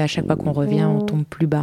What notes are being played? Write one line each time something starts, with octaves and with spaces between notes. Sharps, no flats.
F#1
G#3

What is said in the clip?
à chaque fois qu'on revient, on tombe plus bas